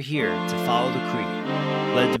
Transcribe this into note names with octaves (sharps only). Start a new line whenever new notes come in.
F3 A3 D4 F4
D3 G3 C4 D#4